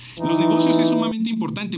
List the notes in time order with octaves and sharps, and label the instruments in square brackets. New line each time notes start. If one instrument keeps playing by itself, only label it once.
[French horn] E3 [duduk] D#4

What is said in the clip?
Los negocios es sumamente importante.